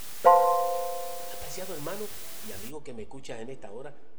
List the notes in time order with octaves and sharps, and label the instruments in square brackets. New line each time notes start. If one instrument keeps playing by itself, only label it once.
[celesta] B4 C5 F5 A5 C6